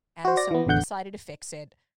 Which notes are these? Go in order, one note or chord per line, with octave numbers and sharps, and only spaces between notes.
F#4 C5
D5 A#6
E3 B3
A1 E2 D3 F#5 G6